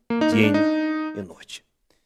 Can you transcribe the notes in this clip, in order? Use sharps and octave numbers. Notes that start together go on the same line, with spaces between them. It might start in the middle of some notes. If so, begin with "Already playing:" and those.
A#3
D#4
A#3
D4
D#4